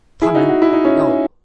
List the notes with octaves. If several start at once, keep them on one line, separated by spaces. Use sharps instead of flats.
E4 G#4
D#4 F#4
F#4
E4
D#4
C#4 E4